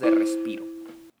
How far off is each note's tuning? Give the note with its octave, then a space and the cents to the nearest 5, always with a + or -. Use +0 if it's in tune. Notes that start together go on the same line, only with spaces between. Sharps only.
E4 +0 C5 +5